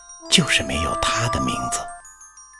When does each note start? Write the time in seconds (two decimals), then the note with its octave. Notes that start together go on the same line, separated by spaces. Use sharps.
0.22 E4
0.75 D6
1.47 F5